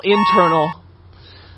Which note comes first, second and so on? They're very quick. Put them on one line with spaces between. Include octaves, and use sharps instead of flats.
A#5 C#6 A5